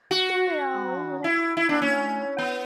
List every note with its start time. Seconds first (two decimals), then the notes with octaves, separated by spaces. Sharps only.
0.11 F#4
1.24 E4
1.57 E4
1.69 D4
1.82 C#4
2.38 B3